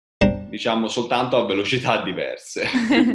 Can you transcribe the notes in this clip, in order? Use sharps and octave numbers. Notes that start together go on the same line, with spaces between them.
G3 D4 C5 A5 A#5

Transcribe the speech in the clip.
diciamo soltanto a velocità diverse.